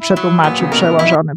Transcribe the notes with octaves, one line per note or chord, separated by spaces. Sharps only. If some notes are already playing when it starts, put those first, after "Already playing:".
Already playing: E4
F#3
A#2 B3
C#3
B2 A#4
B2 E4